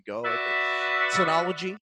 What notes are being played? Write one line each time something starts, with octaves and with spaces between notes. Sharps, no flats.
F#4 B4 D5 E5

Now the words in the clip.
go. At the Synology